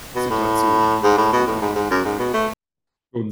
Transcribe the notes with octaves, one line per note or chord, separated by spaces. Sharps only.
B2
A2
G#2
A2
B2
A2
G#2
G#2
F#2
G#2
B2
A3